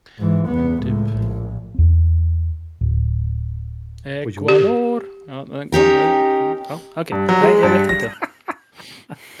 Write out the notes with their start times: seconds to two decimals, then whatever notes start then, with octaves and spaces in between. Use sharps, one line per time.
0.18 G#2 E3
0.47 E2 B3
0.82 C#2 A2
1.18 A#1
1.75 E2 C4
2.81 D1
4.48 G4
5.72 C#4 D#4 G4 A#4
7.12 G2
7.29 F#3
7.42 G#3
7.63 G2
7.89 A#6